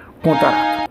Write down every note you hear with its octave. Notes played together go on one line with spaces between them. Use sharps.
D#4 F5 G#5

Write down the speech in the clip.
Contarato.